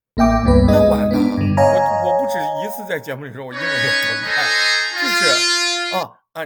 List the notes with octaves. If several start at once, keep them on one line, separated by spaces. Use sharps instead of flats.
A1 A#3 E5 G5 D6
C#2 G2 B3 B4
G#3 D#4 D#5
B3 D4
G2 D3
C#5 D#5 F5 G#5 A#5
C#4 D#4 B4 C#5
D#4 A4 C5 D#5 G#5 A#5
F4